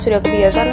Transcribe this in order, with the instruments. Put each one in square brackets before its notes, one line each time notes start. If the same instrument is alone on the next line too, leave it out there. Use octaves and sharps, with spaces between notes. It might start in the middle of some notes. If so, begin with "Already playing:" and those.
Already playing: [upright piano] F#1 F#2
[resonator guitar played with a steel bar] D#4
D#4